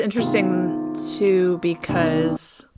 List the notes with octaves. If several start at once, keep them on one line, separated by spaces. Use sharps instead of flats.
C3 D#3 G#3 B3 F4
C2 C3 D#3 B3 D4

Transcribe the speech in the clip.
interesting too because